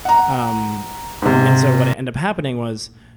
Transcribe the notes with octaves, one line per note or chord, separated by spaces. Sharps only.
F#5 A#5
G#2 C3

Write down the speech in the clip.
Um, and so what ended up happening was,